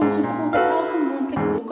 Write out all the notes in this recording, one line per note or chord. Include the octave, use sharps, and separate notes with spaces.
G#2
A#2
F#4 A4 B4 F5
E2 G#2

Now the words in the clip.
ons hoe God in elke moontlike hoek